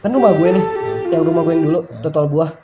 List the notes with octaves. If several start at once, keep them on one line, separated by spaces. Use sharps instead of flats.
G4
A4
G4
F4
G4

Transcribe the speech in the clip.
Kan rumah gue nih yang rumah gue yang dulu total buah.